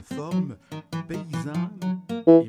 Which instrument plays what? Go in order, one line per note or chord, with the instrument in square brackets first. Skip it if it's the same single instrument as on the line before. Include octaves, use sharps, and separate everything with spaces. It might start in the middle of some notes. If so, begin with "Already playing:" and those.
[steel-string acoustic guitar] C4
F#3
D#3
E3
D#3
E3
F3
F#3
A#3
[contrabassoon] E3